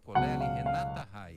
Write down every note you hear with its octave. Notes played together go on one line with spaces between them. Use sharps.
C#2 B2 F#3 F#5
F5
F5